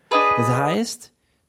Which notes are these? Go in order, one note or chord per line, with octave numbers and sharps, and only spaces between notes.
D4 G#4 B4 D#5